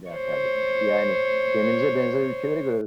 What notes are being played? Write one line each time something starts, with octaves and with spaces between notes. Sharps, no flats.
C5 C#5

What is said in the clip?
değer kaybetmişti. Yani kendimize benzer ülkelere göre